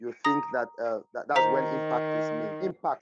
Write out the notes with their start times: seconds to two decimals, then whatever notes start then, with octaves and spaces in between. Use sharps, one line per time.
0.24 A#5 D#6 A#6
1.36 D#3 C5 A#5 B6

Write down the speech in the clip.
you think that, uh, that that's when impact is made. Impact